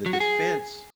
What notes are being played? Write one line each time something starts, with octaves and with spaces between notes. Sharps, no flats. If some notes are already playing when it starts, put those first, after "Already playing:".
F#3
F#4
G#4